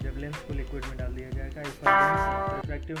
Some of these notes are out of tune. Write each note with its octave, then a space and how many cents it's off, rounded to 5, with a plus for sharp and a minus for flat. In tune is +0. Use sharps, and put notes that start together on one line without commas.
G3 -10 E4 +0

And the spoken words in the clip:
जब lens को liquid में डाल दिया जाएगा if a lens of refractive